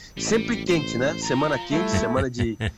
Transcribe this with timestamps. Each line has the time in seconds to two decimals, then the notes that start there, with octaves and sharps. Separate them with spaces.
0.17 A1 G3
0.68 C5
1.23 F4 C5 A#5
1.71 G3 A3 E4